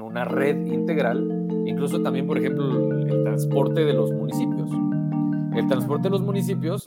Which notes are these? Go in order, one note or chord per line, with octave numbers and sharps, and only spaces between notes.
F3
A3 D#4 A#4
F3
A3 D#4 A#4
F3
A3 D#4 A4
F3
A3 D#4 A4
F3
A3 D#4 A4
F3
A3 D#4 A4
D3
A3 D#4 A4 C5
D3
A3 D#4 A4 C5
D3
A3 D#4 A4 C5
D3
A3 D#4 A4 C5
D#3
G3 A#3 D4
D#3
G3 A#3 D4
D#3
G3 A#3 D4
D#3
G3 A#3 D4
C3
F3 A#3
C3
F3 A#3
C3